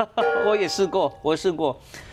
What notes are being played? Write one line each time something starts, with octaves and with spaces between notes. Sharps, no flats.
A#4 C#5 D5 G5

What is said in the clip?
我也试过，我试过。